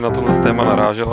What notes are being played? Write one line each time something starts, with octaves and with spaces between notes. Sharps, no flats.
C2
C3 F3 C4
A#2
F#3 C4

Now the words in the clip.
na tohle téma narážel